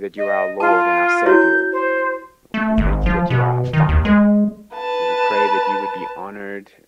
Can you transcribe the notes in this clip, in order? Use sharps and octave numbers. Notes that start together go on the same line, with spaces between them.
D#5
F4 A5
E4 F#4 C#5 G6
C5
A3
G#1
F3
B2
D#3
D#2
G#3
B4 A5